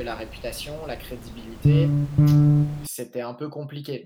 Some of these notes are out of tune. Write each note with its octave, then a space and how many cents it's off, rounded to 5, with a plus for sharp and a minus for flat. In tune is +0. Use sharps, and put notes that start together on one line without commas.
D3 -25
D3 +5